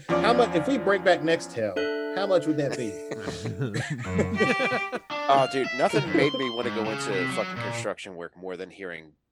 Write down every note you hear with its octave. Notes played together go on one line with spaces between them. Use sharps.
E2 F3 C#4 D5 D6
D4 A4 E5 F#6
F#2
G4
D4
F5
E5
A#4
F#2
C6
C6
G#2
C#3
C3
F#3
A#2